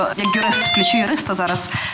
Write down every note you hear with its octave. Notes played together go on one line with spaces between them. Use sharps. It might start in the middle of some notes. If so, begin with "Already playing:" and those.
C6
D#5
A#5
B4
F5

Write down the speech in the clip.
як юрист включу юриста зараз,